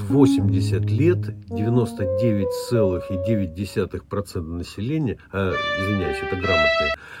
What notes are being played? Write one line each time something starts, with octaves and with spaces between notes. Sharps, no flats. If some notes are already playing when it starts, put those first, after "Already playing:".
C#4
G#2
A#3
C5
B4
C#5
D5
G4
E5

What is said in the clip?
80 лет 99,9% населения, а, извиняюсь, это грамотные,